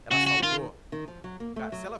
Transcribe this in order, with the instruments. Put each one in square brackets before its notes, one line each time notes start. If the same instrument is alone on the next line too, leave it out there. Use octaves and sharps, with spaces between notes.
[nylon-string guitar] C#3 [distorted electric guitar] F#4
[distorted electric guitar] F#4
[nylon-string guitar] F3
[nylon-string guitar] D#3 [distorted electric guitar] F4
[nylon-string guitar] D#3
F3
F#3
A#3
A3
F#3